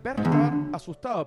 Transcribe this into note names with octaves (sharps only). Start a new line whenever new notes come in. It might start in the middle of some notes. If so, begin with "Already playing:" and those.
G#2
E2
D3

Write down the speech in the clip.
perro estaba asustado,